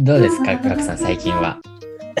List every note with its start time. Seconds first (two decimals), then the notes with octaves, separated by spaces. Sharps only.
0.15 F4
0.26 E4
0.38 C4
0.50 B3
0.62 C4
0.75 D4
0.99 E4
1.24 E4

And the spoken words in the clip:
どうですか、ガクさん、最近は？